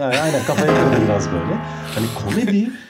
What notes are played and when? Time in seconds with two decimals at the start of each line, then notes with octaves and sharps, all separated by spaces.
0.67 G#1 D#2 G#4 C5 E5